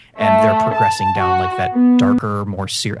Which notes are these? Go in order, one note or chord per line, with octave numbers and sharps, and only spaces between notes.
A3
A5
F#4
B3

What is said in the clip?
and they're progressing down like that darker, more serious.